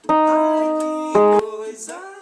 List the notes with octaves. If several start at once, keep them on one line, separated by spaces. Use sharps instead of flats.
D#4
G#3